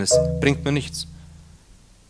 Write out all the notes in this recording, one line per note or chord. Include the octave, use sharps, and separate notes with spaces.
D#2 C#3 E3 B4 D#5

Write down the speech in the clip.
ist, bringt mir nichts.